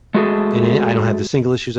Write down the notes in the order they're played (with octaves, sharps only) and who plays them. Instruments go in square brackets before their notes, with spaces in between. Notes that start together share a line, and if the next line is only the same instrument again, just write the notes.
[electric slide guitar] G#3 A3 F#4 G#4 A4